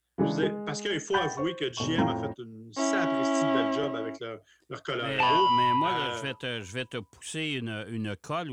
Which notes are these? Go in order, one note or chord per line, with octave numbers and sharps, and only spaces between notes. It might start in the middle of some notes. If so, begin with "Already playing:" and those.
C#3 E3 G#3 D4
G#3
F#5 G5 B5 G6 A6
C5 C#6
E1 C#6
F2 A2 F5 G5 A#5
C#4 E4
A5 B5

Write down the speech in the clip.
je disais, parce qu'il faut avouer que GM a fait une sapristi de belle job avec leur, leur Colorado. euh, mais moi, là, Euh, je, vais te, je vais te pousser une, une colle